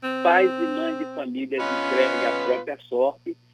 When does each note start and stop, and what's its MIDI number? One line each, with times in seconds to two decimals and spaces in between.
0.04 1.26 60
1.59 2.59 59
1.59 2.52 61
1.59 2.59 65
1.59 2.59 71
1.59 2.49 75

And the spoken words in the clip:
pais e mães de famílias entregues à própria sorte